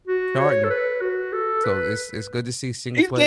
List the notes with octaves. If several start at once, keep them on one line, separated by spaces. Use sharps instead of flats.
F#4
C#5
A4
B4
F#4
A4
B4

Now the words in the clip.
charting. So it's it's good to see single These player.